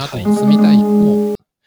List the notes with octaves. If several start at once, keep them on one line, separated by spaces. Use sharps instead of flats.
G#3
G#3
D4
G#3